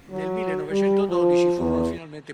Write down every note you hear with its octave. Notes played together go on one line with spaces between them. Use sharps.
F#3
G3
F3
E2